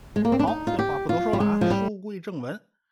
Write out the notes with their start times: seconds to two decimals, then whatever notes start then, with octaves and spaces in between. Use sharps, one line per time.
0.16 G#3
0.25 A#3
0.32 C4
0.39 D4
0.47 D#4
0.67 F4
0.79 G4
1.09 F4
1.33 G3
1.40 G#3
1.61 F3
1.70 G3